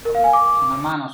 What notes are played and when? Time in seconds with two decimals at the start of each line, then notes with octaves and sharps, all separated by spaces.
0.05 A#4
0.15 F5
0.24 G#5
0.33 D6